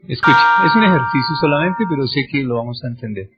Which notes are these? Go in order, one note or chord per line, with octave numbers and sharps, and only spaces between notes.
A#5 D6 F6 G6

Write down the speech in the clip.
Escuchen, es un ejercicio solamente, pero sé que lo vamos a entender.